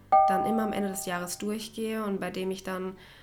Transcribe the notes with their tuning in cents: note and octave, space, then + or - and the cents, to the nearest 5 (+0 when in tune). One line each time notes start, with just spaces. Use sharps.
D#5 +0 G5 -15 D6 +40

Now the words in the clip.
dann immer am Ende des Jahres durchgehe und bei dem ich dann